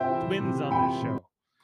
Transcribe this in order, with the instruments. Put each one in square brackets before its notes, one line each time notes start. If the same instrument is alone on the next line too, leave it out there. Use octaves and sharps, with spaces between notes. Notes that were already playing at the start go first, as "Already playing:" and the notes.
Already playing: [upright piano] C3 C5 E5 G5
E3
C3
C3 G5 B5
C3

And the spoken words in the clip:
twins on this show?